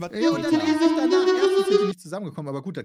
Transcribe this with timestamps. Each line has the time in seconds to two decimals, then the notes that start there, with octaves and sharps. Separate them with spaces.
0.20 E4
0.50 D#4
0.65 D#4
0.80 E4
1.10 F#4
1.26 F#4
1.40 G4
1.55 G4
1.70 G#4